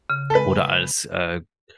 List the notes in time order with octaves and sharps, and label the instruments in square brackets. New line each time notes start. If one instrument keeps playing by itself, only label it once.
[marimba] C#3
[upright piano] A4
[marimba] G#3 [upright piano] B4